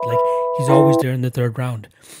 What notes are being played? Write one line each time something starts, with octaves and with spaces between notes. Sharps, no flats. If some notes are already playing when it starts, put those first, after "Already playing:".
Already playing: B4 E5 B5
B4 E5 B5
E4 B4 E5 G5 C6